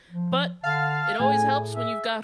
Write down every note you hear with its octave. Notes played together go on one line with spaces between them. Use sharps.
F3
D3 F5 A5
A2 G#4 G#5
E5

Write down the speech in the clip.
but it always helps when you've got